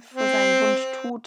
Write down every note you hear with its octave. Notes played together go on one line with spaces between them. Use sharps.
C4